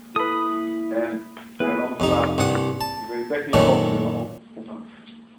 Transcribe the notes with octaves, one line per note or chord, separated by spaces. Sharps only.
E4 A4 B4 B5 D#6
B3 E4 G#4 B4
F2 C3 D#4
C2 G2 C3 F#5 D#6
A5
F#2 A#2 D#3 A3 C#4